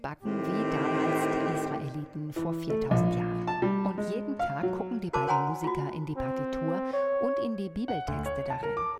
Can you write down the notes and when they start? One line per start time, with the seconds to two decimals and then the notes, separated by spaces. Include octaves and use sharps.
0.23 A2 D#3 C4 G4
2.36 E3
2.70 A3
2.91 A#1
3.47 A5
3.62 G3
3.98 G#3
4.39 F5
4.63 F#3
5.13 F#4 A#4 C5 A5 D6
5.27 C5 C#5 F#5 G#5 A#5 C6
5.64 F4 F#4
6.17 C4
6.93 C#5
7.88 F#5
8.08 D2
8.26 C#5
8.50 A5
8.63 A#4
8.77 D6